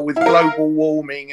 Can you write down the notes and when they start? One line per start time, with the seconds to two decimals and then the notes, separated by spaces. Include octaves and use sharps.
0.16 E4
0.21 F5
0.26 A#4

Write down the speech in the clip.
with global warming